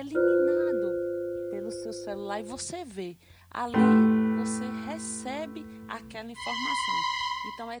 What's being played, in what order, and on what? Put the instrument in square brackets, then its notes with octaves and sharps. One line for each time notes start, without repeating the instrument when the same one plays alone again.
[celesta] F4 B4 C5 D5 F6 F#6
[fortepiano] A2 A3 G4 B4 F#5 C6
[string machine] B5 C6